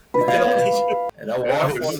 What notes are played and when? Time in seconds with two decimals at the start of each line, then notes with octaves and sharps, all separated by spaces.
0.14 B4
0.21 E5
0.28 F5